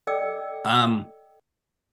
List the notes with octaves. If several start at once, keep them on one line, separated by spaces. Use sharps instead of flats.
A4 D5 D#5 G5 D6 E6